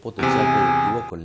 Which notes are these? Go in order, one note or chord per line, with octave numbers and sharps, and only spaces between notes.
E2 C3 G#4